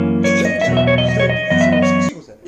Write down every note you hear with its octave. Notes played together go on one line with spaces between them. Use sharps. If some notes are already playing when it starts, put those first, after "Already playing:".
Already playing: F#2 E3 A#3 C#4
C#5
D#5
E5
E2 B2 F#3
E5
C#5
D#5
D#5
C#5
D#5
F#2 E3 B3 D#5
E5
D#5
C#5